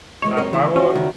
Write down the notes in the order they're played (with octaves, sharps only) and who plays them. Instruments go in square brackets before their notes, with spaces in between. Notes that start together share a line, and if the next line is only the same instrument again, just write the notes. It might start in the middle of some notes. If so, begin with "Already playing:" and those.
[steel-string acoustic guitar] E3 G#3 D#5 [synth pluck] C#5
[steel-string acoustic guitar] F#2 C#3 C4 [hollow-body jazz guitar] A#4 D#5
[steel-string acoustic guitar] C#3 [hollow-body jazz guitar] E3 E4
[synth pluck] C#4 [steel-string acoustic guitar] F#4 D5 E5
[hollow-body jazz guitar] C#2 D#3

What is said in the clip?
la pago